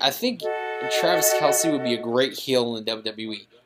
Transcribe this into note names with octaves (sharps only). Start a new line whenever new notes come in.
F#4 A4 D#5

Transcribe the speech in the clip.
I think Travis Kelce would be a great heel in the WWE.